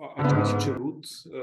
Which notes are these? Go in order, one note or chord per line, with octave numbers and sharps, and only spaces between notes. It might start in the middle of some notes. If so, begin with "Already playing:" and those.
D3
B3
G#2